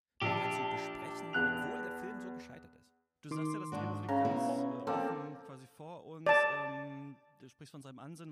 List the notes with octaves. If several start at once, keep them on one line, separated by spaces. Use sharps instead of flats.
A#1 D4 G4
E2 F#6 F7
D#3 C6 D6
G#2 D4 F#4
C#3 A#5
B2 B3 E4
C#4
F3 A#3 C4 A4
D5 A5